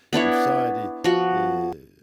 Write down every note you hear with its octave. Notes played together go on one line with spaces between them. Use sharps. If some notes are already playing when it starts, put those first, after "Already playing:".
B3 D4 E4 C#5
F3 F#4